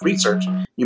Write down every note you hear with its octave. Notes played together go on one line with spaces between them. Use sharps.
F#3
F#3
F#3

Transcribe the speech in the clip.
research, you